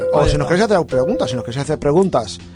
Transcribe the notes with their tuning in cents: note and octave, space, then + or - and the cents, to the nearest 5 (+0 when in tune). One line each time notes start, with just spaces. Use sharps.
C5 -45
C5 -30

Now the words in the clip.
estamos. O Ahí si nos queréis hacer preguntas, si nos queréis hacer preguntas,